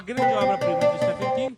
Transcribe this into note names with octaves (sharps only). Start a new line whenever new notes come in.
C4
B3
C4
D4
D4
D4
C4